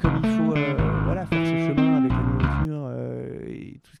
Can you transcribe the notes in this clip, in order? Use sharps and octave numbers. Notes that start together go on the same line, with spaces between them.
F1
A3
D3
G#1
E3
C4
A#1
C#2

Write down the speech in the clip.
comme il faut euh, voilà, faire ce chemin avec la nourriture euh, et tout ce